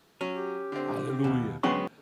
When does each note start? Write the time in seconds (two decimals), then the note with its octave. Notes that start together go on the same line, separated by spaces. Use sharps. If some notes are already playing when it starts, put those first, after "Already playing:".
0.21 F#3 C#4
0.33 G4
0.72 D3 C4
1.24 D#2 B2
1.63 D2 F#3 G#3 B3 C#4 G#5 C6 C#6